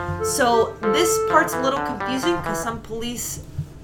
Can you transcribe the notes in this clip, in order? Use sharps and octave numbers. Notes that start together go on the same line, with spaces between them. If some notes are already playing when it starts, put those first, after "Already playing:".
Already playing: F3
A4
G4
F3 A4
F3
E3
D3
G3
F3
E3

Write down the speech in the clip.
So this part's a little confusing because some police